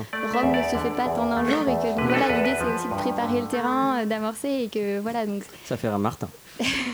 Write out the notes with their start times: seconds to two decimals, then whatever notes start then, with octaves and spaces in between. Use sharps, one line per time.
0.13 A3 D5
0.34 E5
0.43 E2
0.54 D5
0.75 D3
1.06 E2
1.37 A3
1.67 E2
1.98 D3 B4
2.10 B4
2.14 A4
2.29 E2 B4
2.45 B4
2.61 F3
2.91 G2
3.22 D3
3.53 A3